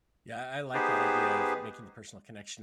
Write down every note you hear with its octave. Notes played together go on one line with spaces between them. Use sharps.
B3 D#4 G4 G#4 B4 C5